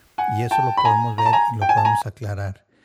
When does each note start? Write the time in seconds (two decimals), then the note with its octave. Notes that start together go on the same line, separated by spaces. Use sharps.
0.18 F#5 G#5
0.51 G5 A5
0.77 B5
0.85 G#5 A#5
1.18 A#5
1.26 A5
1.33 G#5 A#5
1.62 G5
1.69 G#5
1.77 A5
1.85 G#5 A#5